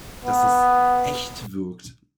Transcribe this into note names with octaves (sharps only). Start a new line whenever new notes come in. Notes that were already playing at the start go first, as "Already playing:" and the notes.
B3